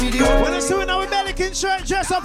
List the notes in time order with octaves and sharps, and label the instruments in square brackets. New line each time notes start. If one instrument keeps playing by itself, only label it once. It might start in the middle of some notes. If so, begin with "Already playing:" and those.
[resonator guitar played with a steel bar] C#4 A#4 C#5 D#5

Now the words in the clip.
me the walk. When doing our Belikin shirt dress up